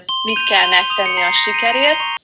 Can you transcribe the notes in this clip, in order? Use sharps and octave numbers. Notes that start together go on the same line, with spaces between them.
C6 G7
D#7
G6 F7
F7
C6 G7
D#6 F7
C#7
A#5 C7
A#6
G6
D#7
A#5 F7
G7
C#6 F7